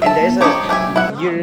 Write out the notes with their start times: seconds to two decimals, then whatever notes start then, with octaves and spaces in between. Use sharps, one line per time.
0.02 E5 A5
0.41 F3 A3 D#4 G4 C#5
0.69 D4 G4 E5 G#5
0.96 E4 F#5